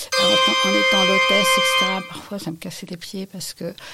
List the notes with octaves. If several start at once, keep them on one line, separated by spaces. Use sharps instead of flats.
C5 C6 D6 D#6 G6